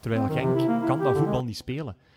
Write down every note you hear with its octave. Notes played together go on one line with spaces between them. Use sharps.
C4
D#3
C3
E4
A#3
E4
G4
D3
G#3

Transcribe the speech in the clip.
Terwijl Genk kan dat voetbal niet spelen.